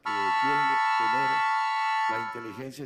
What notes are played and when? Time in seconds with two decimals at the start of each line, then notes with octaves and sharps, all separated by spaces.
0.06 A5 B5 C#6 E6 F6